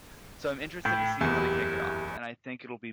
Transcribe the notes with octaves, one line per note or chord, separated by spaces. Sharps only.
A2 G5 B5 G6
F#1 E2 E4 G4 E5